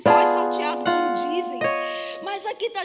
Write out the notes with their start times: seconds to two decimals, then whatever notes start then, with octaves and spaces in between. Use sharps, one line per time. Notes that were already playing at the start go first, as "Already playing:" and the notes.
0.06 B3 F4 G#4 D5 A5
0.86 F4 F#5
1.61 C#5 D#5